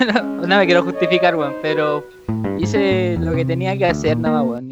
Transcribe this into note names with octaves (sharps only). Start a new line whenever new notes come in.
G#3 C#4
C#4 A4
C#5 D#5
D#4 C5
F#4 B4
A2
G2
G#2
C#4
A2
E2
C3
D2
A#2
A#3